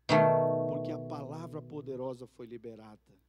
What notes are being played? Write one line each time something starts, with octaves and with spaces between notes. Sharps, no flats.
B2 D#3 A3